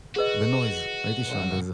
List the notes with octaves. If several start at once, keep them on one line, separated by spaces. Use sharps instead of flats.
F#4 G#4 B4 D#5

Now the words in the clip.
בנויז, הייתי שם באיזה